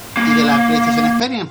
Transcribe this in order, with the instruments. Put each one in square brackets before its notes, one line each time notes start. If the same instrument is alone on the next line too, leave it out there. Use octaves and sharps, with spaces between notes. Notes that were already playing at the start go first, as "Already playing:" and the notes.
[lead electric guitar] A#3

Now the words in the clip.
y de la PlayStation Experience?